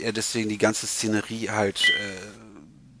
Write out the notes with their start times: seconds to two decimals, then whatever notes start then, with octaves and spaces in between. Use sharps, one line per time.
1.80 F#7
1.84 B6
1.87 G7